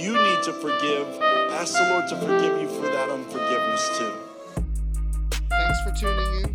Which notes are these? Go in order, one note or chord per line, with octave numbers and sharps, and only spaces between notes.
D5
D5
D#5
F5
G4
C5
D#5
F5
D5